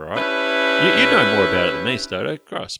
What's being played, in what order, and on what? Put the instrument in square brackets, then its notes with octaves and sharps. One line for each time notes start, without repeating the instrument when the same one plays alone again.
[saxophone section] C#4 D4 E4 G4 B4